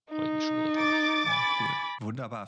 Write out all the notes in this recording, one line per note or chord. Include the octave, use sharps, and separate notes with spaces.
D#4
D6 A6
G#5 B5